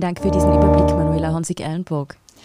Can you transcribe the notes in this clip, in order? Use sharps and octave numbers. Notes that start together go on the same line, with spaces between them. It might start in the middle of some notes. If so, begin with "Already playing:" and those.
D#2 D4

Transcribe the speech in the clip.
Dank für diesen Überblick, Manuela Honsig-Erlenburg.